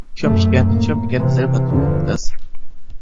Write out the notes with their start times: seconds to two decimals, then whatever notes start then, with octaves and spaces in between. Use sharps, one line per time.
0.22 F#2 A2 A3
0.63 A2 A#3
1.15 C3 E3
1.69 E2 G2 D3 E3 F3